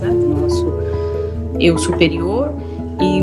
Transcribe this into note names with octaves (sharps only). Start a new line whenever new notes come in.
F4
G#4
F4
G#4
A#3
C4
D#4
F4
D#4
C#4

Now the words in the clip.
né? Do nosso eu superior e